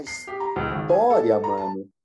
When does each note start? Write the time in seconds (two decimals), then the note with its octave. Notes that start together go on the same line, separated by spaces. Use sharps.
0.07 C7
0.27 G4
0.40 A#5
0.56 C#2
0.71 G#1
0.89 G#5
1.10 A4
1.44 A#5
1.57 A5